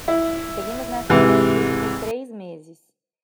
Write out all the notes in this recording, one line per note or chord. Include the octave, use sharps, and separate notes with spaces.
E4
G#2 C3 E3